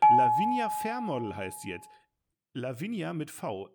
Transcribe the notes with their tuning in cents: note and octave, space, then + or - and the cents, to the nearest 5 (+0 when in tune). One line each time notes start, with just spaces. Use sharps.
G#5 +40